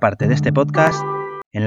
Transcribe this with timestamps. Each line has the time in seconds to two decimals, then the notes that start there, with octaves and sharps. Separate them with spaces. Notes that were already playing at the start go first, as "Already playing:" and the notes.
0.20 D3 G#3
0.75 G4 B4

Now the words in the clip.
parte de este podcast en